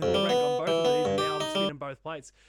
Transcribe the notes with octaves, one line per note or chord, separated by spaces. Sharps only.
F2
G3
B3
E3
B3
G2
G4
D#4
G3